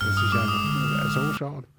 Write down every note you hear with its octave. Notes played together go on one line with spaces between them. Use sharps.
G2 F6
D#6
G#3 D6
D#6
D3
G#3